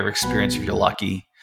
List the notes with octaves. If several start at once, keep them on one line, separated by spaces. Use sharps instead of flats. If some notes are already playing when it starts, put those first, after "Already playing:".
G#5
B1 B2 F#3 B3 F#5 B5
D#2 D#3 G#3
F#5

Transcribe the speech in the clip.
of experience if you're lucky,